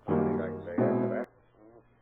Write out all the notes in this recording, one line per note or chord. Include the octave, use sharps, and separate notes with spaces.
F#2 D#3 G3 A#3 D#4
B2 G#3 C4 E4